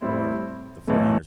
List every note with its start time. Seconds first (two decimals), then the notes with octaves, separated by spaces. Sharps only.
0.01 A2 G3 C4 E4
0.87 B1 A2 E3 A3